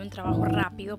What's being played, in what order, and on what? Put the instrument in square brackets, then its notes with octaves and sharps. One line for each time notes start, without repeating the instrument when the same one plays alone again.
[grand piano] B1 A2 E3 F#5